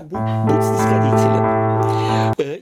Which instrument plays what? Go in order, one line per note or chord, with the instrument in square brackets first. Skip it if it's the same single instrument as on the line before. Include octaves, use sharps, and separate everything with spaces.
[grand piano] A2
A3 G4
A2
A3 G4
A2
A3 G4
A2